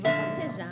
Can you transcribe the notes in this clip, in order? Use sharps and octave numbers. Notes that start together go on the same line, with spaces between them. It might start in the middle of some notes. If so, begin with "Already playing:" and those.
D3 F3 A#3 E5